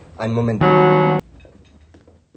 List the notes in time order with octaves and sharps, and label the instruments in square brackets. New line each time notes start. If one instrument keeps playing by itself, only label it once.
[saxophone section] G2 B2 F#3 [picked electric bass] D#3 G3